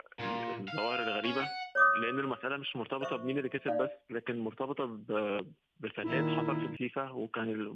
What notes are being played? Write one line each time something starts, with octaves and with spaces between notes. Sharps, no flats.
A#2
F5
C#4
F#5
C#5 D6 D#6
C5 E5 C#6
D#4 D5 F5
A#2 D#3 E4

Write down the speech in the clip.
ال- الظواهر الغريبة لأن المسألة مش مرتبطة بمين اللي كسب بس لكن مرتبطة بفساد حصل في الفيفا وكان